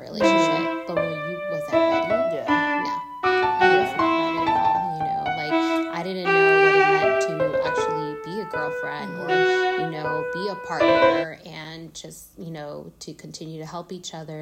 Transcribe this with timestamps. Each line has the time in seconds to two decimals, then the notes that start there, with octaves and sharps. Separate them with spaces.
0.21 E4 C5
0.97 D5
1.73 E4 E5
1.92 F#5
2.10 E5
2.47 D4 B5
3.24 F#4 D6
3.42 A5
3.61 F#4 G5
3.81 F#5
3.99 E4 C6
4.37 B5
4.47 A5
4.56 G5
4.65 A5
4.75 G5
5.00 G5
5.26 F#5
5.50 E4
6.26 G4
7.02 E5
7.40 C5
7.54 C5
7.65 B4
7.78 A4
8.53 B4
9.29 F#4
10.04 B4
10.80 E4 D5
10.88 C5
10.95 B4
11.02 C5